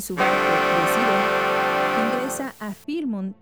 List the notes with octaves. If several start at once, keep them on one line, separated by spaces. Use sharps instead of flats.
D3 F3 G3 A3 C4 D4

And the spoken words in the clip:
su barco Desire, ingresa a Filmon